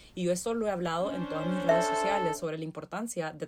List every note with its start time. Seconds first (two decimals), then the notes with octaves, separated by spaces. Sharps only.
1.02 C#4 D4 C5
1.69 A4 E5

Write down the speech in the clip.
Y yo esto lo he hablado en todas mis redes sociales sobre la importancia de